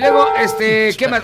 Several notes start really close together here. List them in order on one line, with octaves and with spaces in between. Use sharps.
G5 A#4 A4